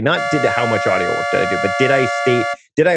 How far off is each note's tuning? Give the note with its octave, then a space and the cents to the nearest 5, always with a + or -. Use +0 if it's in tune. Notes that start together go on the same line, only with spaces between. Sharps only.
D5 -40 F5 +0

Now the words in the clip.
Not did how much audio work did I do, but did I stay, did I